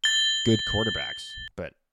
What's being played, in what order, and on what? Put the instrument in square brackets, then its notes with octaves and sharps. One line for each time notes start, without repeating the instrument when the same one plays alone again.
[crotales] A6 G7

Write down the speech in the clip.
good quarterbacks, but